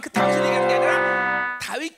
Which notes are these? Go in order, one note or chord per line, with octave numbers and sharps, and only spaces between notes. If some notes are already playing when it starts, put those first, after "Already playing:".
C2 G3 F4 C5 D5
B3